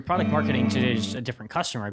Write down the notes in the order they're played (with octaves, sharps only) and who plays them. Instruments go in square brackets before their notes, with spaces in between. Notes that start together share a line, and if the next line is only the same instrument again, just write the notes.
[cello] G2 A3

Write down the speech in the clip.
product marketing to a different customer.